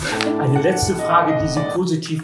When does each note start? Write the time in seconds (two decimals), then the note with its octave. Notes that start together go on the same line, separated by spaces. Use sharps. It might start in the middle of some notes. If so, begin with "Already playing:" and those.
0.11 A2 A3 D4 A5
0.56 F#5
0.99 D#5
1.28 D#5
1.57 D5